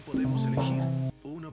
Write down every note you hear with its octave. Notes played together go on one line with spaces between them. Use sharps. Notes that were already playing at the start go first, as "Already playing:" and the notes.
C4
C3
A3
C3 E3
G3
E3